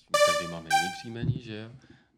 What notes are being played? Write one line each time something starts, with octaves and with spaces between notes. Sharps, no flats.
D5
G5